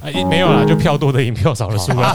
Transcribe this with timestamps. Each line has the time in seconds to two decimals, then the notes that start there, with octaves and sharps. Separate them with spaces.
0.14 F#2
0.45 D#3 G#3